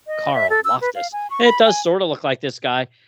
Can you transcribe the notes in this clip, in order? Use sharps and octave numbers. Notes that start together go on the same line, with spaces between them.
D#5
E5
A4
E6
B4
F5
G#5
C#6
B5
G#5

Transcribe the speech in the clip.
Carl Loftus. And it does sort of look like this guy,